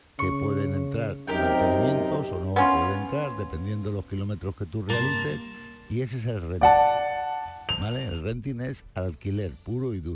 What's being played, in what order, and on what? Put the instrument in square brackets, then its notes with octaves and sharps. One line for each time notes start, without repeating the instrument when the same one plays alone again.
[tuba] C#3 [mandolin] C#6
[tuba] F#2 [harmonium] C3 D#4 [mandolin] G4 A#4 G5
[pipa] B3 C#4 F4
[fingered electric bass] G2 C3 [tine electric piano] G3 C6 [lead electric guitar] A#3 [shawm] A5
[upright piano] D5 F#5 A5
F7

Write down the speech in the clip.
que pueden entrar mantenimientos o no pueden entrar, dependiendo de los kilómetros que tú realices, y ese es el renting. ¿Vale? El renting es alquiler puro y duro.